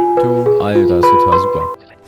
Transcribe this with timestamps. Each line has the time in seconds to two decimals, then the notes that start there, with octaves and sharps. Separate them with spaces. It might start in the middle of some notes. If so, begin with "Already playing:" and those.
Already playing: F4 G#5
0.17 B4
0.46 G#4
0.75 F4
1.03 B4 B5
1.32 B4 C6